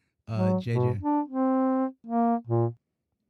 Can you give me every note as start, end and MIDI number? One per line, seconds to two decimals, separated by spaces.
0.34 0.57 54
0.72 0.90 47
1.01 1.21 62
1.28 1.85 60
2.07 2.36 58
2.47 2.66 46